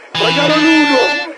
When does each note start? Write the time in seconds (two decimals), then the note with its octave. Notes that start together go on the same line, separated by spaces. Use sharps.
0.15 E3
0.50 D4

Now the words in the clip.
Peñarol 1,